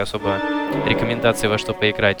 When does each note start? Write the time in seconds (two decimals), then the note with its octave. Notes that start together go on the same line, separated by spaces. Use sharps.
0.21 D4 D#4 A4 A#4 A5
0.69 D3 E3 F#3 G3 C#4 D4
1.07 F#3